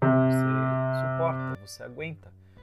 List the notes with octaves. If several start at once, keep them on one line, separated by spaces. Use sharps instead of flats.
C3